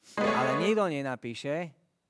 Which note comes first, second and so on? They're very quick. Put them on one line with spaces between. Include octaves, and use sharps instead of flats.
G#3 B3 A3 C#5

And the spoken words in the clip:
Ale nikto nenapíše,